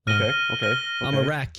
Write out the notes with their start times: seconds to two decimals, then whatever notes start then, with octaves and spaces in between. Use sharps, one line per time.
0.07 F6 A#6 D#7 G7
0.62 F6 A#6 D#7 G7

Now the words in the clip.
Okej, okej. I'm a rack.